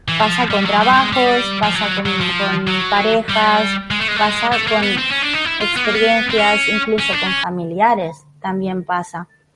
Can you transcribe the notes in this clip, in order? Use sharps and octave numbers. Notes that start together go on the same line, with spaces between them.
E3
F3
G3
F#3
G3
G3
G#3
G3
F3
F#3
F#3
F3
F#3
G3
G#3
A3
G#3
A3
G#3
A3
A#3
B3
C4
C#4
D4
D#4
E4
F4
B3
A#3
B3
C4
C#4
C#4
D4
C#4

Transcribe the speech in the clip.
Pasa con trabajos, pasa con, con parejas, pasa con experiencias, incluso con familiares también pasa.